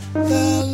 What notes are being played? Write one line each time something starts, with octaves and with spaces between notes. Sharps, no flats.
D#4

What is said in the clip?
the